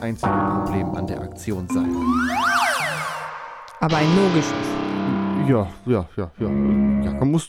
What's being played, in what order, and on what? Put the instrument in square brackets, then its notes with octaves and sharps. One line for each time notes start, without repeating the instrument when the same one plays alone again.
[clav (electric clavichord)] G2 A#2 D#3 F#3
[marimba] C4
F2
B3
D#6
F5
D6
G#6
D#3
[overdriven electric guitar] G2 E4
[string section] C#2